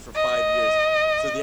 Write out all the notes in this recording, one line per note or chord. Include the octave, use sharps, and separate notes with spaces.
D#5